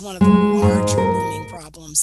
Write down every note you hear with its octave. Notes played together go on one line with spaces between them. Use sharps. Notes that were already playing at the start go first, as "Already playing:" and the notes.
G#3
G#2
A#4